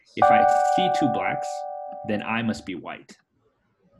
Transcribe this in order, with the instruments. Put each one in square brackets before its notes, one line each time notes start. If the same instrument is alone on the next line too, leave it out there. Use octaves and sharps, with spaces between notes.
[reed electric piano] D5 F#5 G5 D6